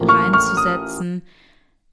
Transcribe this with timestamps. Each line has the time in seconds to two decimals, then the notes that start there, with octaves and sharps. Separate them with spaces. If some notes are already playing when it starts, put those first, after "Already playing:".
Already playing: A1 A2 F3 A#3
0.09 C#6 F6
0.33 C#6 F6
0.57 D#6